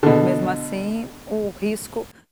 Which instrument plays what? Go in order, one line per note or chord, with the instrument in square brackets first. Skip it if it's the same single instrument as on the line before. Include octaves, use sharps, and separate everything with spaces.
[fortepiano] B2 D3